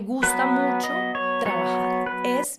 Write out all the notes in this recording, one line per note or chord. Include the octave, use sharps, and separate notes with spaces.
F#3 B3 B4
D#5
C#5
F#3 B3 C#5
B4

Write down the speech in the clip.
gusta mucho trabajar es